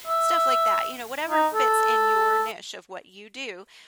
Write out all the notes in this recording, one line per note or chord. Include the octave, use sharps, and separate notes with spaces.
E5
D#4
A4